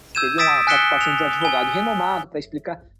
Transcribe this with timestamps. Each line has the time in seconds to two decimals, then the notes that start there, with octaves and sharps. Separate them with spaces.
0.15 E6 G6 G#6 D#7 E7
0.38 D#6 E6 A6 B6 D7 E7
0.67 G#5 F#6 B6 C#7 E7 G7
1.01 F7
1.41 G#5 G7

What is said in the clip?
teve uma participação de um advogado renomado para explicar